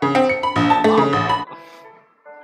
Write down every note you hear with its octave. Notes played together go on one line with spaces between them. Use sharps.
C#3
C4
C#7
B5
A#1
A5
A3
C#3
A1
B5